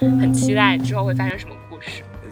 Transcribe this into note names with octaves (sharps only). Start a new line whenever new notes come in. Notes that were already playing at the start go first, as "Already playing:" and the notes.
B2 C4
C4
B2